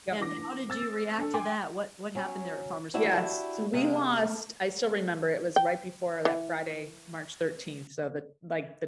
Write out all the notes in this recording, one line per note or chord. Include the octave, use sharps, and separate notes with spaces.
E3 D4 D6 A#6
C4 E6 A6
D4 A4
G5 G#5 C6 D6
F#3 C#4
D4 E4 F#4 G4
C3 G#3 A#3
G5
E3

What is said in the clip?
Yep. And how did you react to that? What what happened there at Farmers? Yes, so we lost. I still remember it was right before that Friday, March 13th, so the like the